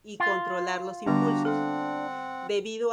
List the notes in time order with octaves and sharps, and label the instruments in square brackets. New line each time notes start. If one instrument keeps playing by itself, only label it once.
[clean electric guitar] F4
[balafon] D3 G3 B3 [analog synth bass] D4 [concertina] F#4 G4 A#5
[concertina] C4 F#5 [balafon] A4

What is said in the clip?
y controlar los impulsos. Debido